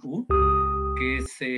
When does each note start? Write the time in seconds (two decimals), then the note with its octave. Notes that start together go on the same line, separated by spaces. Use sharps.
0.29 C#2 G4 D#6